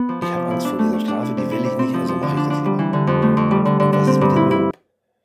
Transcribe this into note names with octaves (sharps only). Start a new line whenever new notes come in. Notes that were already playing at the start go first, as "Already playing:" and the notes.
Already playing: B3
F3
F3
C3
E4
D4
A3
A3
D4
E4
C3
E4
C3
C4
F3
F3
D3
D4
D4
G3
E3
D3
F2
A3
F2
G3
D3
D3
D3
C4
G2
E4
E4